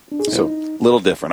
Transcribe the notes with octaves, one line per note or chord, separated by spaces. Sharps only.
D4
G#4
D#4
E4
D#4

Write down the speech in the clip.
So a little different.